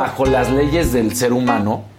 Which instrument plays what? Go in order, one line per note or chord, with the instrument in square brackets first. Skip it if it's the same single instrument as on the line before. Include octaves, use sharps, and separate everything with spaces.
[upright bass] B1 [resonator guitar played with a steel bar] G#4 C5
[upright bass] B3
[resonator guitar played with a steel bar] C#4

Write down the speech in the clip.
Bajo las leyes del ser humano,